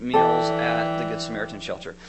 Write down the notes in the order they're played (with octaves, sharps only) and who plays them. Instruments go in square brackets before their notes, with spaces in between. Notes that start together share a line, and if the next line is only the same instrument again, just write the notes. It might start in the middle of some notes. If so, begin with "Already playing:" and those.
[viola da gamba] E3 [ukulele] A4 [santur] D5 G5 D6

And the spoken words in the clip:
meals at the Good Samaritan shelter?